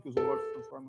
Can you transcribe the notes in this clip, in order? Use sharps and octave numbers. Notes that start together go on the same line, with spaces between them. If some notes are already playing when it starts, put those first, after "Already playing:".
A4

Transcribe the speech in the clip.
que os zoológicos transformem